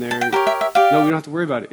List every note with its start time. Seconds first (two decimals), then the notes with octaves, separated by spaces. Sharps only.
0.11 A5
0.21 G5
0.32 G4 A#4 C#5
0.47 E5
0.61 E5
0.75 G4 D5 F5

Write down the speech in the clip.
there. No, we don't have to worry about it.